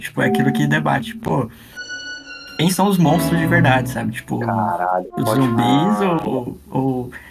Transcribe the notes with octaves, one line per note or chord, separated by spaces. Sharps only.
A3 A#3 G4 F#5
F#6
F6
D#2 E3 C#4 D4 E5 B5
B1
F4
G#2